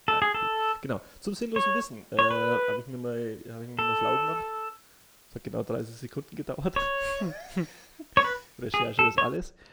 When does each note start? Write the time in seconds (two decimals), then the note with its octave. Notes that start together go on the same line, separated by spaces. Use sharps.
0.08 A4
0.22 G#4
0.34 A4
1.56 C#5
2.19 C#5
2.31 B4
3.79 A4
6.76 C#5
8.17 C#5
8.24 B4
8.74 G#4
8.99 A4
9.18 C#5